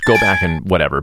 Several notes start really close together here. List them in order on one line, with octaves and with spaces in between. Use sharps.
A6 A5 G#5 D7 G#6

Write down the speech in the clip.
Go back and whatever.